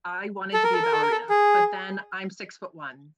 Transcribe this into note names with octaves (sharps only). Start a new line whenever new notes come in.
A4
A#4
A4
A#4
A4
A#4
A4
G#4